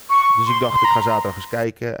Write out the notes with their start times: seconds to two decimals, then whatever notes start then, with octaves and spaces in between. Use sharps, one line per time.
0.10 C#6
0.47 C6
0.75 C6
0.85 A#5